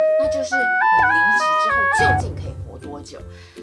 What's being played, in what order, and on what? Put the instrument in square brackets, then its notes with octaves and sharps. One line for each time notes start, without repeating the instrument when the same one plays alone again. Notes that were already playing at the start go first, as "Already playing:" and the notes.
Already playing: [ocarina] D#5
[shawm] F#5
[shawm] A5 [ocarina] B5
[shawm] F#5
G#5
D#5
C#5
A5
[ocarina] F#5 [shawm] G#5